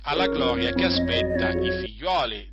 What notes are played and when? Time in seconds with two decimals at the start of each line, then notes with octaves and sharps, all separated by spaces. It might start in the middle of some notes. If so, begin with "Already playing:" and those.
0.11 G#4
0.15 C#4 A#4
0.36 F2
0.55 F2 C#5
0.76 F2
0.95 F2 D#5
1.05 C#5
1.13 F#3 D#5
1.29 D#5
1.35 F2 C#5
1.55 F#3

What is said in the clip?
alla gloria che aspetta i figlioli